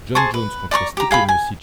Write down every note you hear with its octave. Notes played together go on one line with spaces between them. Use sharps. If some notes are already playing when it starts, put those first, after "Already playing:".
G#4 C5 A5 C#6
B4
D5 A#5 C6 C#6
G4 A#5
G#4 F5 G5 B5
G#5